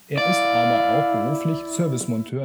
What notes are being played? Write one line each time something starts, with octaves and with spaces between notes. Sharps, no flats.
E4 D5 F5